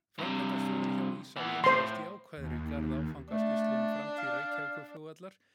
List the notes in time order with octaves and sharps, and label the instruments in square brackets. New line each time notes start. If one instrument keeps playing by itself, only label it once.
[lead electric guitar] G2 C3
E2 E3
[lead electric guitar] A2 [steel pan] C5 C6
[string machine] D#2
[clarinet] A3 [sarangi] D4
[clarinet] F5